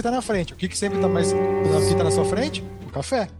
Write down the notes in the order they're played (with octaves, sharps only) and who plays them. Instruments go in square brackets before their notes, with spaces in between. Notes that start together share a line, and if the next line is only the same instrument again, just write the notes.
[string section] G2 F#3 [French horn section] G4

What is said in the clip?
está na frente. O que, que sempre está mais. O que está na sua frente? O café.